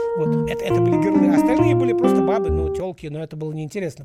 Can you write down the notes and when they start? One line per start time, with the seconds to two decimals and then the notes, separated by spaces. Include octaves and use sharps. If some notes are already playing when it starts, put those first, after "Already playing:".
Already playing: A#4
0.26 D#3 A#3
0.70 A#2 F4
0.92 D#4
1.15 G3 C4 D4
1.37 D#4
1.59 A#2 F4
2.04 G3 C4 G4
2.48 D#2